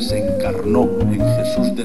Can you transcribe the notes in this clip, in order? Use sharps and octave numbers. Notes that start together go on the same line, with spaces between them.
G#2 C5
C#5
G2
C5
G2
A#4
F2 G#4
G2 A#4
G#2
A#2 D#5
C#3
G3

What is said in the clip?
se encarnó en Jesús de